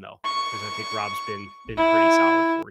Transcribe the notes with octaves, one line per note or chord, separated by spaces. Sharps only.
C#6
E4